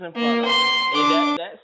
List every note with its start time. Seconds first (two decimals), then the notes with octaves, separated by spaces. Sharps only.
0.16 A#3
0.45 C6
0.93 D4 D6